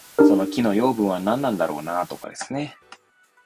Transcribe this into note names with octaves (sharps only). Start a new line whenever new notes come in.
D4 D#4 G4 A#4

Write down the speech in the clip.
その木の養分は何なんだろうなとかですね。